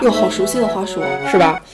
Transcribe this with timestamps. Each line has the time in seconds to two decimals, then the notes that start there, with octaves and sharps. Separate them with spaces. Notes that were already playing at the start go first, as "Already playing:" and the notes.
Already playing: G#2
0.11 A3 E5
0.34 E3
0.56 F#3
0.78 F#3
1.00 C#3 F#5
1.22 C#4